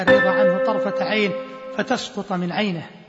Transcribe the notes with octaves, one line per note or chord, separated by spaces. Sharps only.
C4 A6